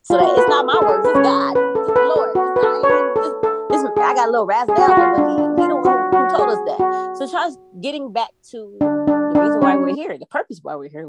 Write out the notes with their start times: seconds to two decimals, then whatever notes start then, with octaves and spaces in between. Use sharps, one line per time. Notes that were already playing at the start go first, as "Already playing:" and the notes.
0.10 F4
0.20 F#4
0.37 B4
0.48 A4
0.74 A4
0.82 G#4
0.89 A4
1.05 B4
1.15 C#4 C#5
1.55 B4
1.75 A4
1.88 A4
1.96 B4
2.16 A4
2.35 F#4
2.56 B4
2.63 A4
2.83 C#5
2.90 B4
3.16 A4
3.43 A4
3.70 G#4
3.97 G#4
4.68 G#4
4.78 F#4
4.88 F#4
4.97 F4
5.18 D4
5.38 D4
5.58 F4
5.85 F#4
6.12 F#4
6.39 G#4
6.80 F#4
8.81 D4
9.08 D4
9.35 D4
9.62 C#4 C#5